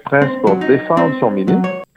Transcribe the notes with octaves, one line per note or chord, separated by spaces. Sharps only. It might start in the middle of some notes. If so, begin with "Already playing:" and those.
C4
F#3
D#4
C4
F#3
C#5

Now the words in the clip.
presse pour défendre son ministre